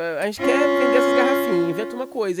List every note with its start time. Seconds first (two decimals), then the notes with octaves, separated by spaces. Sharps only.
0.39 C#4 F4